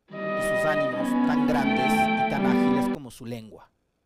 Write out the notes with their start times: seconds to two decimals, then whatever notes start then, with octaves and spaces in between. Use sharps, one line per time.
0.13 G3 D#5
0.97 B3 C#4
1.61 A3 G5
2.35 G3 B3